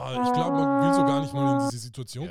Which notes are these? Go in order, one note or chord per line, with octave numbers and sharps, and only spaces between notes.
B3
C#4
C#4